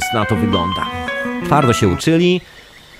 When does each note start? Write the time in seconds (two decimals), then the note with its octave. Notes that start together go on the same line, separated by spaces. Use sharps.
0.02 F#5
0.22 C5
0.36 A#3
0.53 C6
0.72 C6
0.86 B3
1.08 C#5
1.25 B3
1.42 F3
1.62 E5
1.82 C#3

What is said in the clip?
Na to wygląda. Twardo się uczyli.